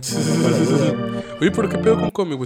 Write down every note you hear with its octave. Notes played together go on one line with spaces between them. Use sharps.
A#2 G3 A#3
D5
F2 D3 F3 D5
C5
D5
D#5